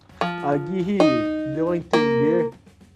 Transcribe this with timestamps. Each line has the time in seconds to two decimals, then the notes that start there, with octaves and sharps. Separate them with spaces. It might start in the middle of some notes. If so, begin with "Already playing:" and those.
0.21 F3
1.00 D#4
1.93 A#3